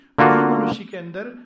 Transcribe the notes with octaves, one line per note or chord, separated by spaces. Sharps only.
D3 A#3 F4 F#4